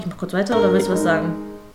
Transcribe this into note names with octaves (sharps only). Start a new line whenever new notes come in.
G2 A#4
G#3 D#4